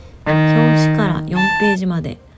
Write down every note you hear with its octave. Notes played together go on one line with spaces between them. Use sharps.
D#3
A5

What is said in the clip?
表紙から4ページまで